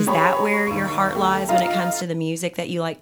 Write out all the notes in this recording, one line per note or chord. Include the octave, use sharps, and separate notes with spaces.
G4 G#4 C#5 A#5 B5 C#6
D#2 C#6
A3 G4
F4 D#5 F5 A#5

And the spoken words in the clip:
Is that where your heart lies when it comes to the music that you like